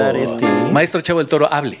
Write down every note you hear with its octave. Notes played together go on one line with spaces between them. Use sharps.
A#2
B2 D4 F4 G#4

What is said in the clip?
hablar este, ¿eh? Maestro Chavo del Toro, hable.